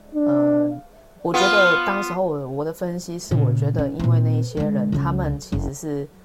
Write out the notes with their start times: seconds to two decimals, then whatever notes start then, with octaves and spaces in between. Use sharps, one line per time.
0.15 D4
1.34 B3 F4
3.31 A#2 C#3
3.79 C#4
4.00 A#2 C4
4.57 D3 G#3
4.92 C#2 C#3
5.52 F#1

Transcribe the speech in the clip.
呃，我觉得当时候我我的分析是，我觉得因为那一些人，他们其实是